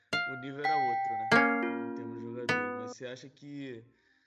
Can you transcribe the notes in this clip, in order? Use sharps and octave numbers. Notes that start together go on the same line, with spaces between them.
F5
G5 B6
A#3 C#4 C7
F4
B3